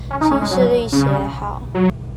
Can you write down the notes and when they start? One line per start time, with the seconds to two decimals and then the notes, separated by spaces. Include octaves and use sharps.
0.11 C#4
0.21 D#4
0.31 C#4
0.41 G#3
0.51 F#3
0.92 C#3
1.74 F#3